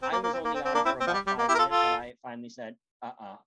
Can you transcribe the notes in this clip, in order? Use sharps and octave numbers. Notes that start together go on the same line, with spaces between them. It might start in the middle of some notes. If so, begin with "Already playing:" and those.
C4
A#3
A#3
C4
A#3
C4
C4
A#3 D4
C4 E4
C4
F3
G3
G3
A#3
E4 G4
A#4
F4 A4
F4 A4